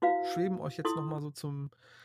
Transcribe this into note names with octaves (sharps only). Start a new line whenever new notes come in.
E4 F#4 B4 F5
E4 A4 C6 D#6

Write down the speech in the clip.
schweben euch jetzt noch mal so zum